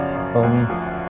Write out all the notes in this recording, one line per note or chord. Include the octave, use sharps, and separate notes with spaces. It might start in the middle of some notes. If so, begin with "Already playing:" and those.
Already playing: F#2 C#3 F3 C#5 D5 F5 F#5
F#2
D2
F3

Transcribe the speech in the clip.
Ähm,